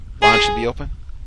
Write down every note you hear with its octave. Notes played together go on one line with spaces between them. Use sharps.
G#4